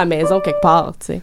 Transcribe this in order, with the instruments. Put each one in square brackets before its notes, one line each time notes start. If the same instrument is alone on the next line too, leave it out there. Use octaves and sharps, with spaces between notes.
[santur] D5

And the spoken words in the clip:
la maison quelque part, tu sais.